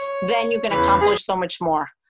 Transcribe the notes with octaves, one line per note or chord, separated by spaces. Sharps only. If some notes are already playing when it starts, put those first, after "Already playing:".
Already playing: C#5
E2 C#3 E3 B4
G#4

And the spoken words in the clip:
then you can accomplish so much more.